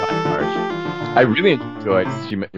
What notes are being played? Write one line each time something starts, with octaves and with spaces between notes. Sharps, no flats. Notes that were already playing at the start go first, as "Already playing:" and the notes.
Already playing: A4
E3 G3
D3 F3
F3 A3 G4
F3 A3
E3 G3 F4
D3 F3
A#2 D3
D4
A#2
A2
A#2 E4
A2 C3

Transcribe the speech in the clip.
by large. I really enjoyed. She